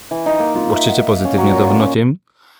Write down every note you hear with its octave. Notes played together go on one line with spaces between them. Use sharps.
E3
D#4
A#3
F4
E5
F#5
F5
C#4
F#3
A#2
F4
C#4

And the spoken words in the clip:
Určitě pozitivně to hodnotím.